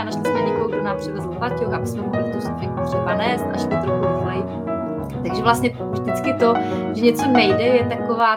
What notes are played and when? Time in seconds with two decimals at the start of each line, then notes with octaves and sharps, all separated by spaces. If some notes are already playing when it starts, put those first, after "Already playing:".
Already playing: G#2
0.09 E3 G#3 B3
0.24 G#2 B4
0.35 A#4
0.40 E3 G#3 B3
0.46 G#4
0.56 D#2 A#4
0.72 D#3 B4
0.76 G#3
0.87 D#2 C#5
1.03 D#3 G#3
1.19 E2
1.35 B2 F#3
1.50 E2 B4
1.67 B2 F#3
1.82 A#2
1.98 G#3 B3
2.13 A#2 D#5
2.30 G#3 B3
2.45 E2
2.62 B2 G#3
2.77 E2 C#5
2.92 B2 G#3 C#5
3.08 F#2 D#5
3.24 D#3 G#3 B3
3.40 F#2
3.56 D#3 G#3 B3
3.71 E2 E5
3.87 B2 C#5
3.92 F#3
4.03 E2 C#5
4.20 B2 F#3
4.35 F#2
4.51 D#3 A#3
4.67 F#2 E4
4.82 D#3 A#3
4.98 C#2
5.13 B2 F#3 B3
5.29 C#2 F#4
5.45 B2 F#3 B3
5.61 B2
5.77 F#3 B3
5.93 B2 F#4
6.08 F#3 B3 E5
6.24 G#2 E5
6.40 F#3 A#3 E5
6.55 G#2 F#5
6.71 F#3 A#3
6.87 G#2
7.03 D#3 A#3
7.19 G#2 G#5
7.35 D#3 A#3 F#5
7.50 A#2 D#5
7.66 G#3 B3
7.81 A#2
7.98 G#3 B3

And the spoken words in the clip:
a našli jsme někoho, kdo nám přivezl baťoh, aby jsme mohli tu sufinku třeba nést a šli trochu rychleji. Takže vlastně vždycky to, že něco nejde, je taková